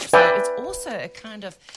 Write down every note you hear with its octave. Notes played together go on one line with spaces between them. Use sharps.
B4 D5 E5 G5 G#5